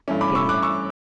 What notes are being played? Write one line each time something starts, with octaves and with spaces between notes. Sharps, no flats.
G2 E3 A3 C#4
B5 D6
C#6 E6
D6 F#6
C#6 E6